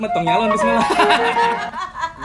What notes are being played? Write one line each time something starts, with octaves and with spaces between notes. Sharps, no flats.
F5
F5 A#5
D#5
C#6
D#5
C#5 B5
A#5
G#5
F5
G#4
F5
A#4 F#5
A#4 A#5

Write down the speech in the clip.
metong nyalon di semalam.